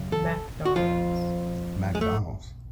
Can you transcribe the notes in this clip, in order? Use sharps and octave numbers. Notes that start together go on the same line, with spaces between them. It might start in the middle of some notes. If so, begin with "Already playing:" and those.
Already playing: F#2 C#3
A4
F#4
F2 F3 F4
G#3
A3